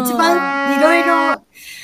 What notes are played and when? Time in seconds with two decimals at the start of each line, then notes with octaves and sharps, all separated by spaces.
0.21 C#4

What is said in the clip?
一番いろいろ